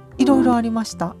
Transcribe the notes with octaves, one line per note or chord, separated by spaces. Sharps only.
B2
A2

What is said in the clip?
いろいろありました。